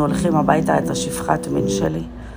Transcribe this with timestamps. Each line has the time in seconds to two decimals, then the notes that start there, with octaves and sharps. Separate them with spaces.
0.07 E3 G3 C4
0.81 F#3 B3 E4 B4
1.56 B2 G3 D4 G4 B4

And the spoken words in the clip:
הולכים הביתה את השפחת מין שלי?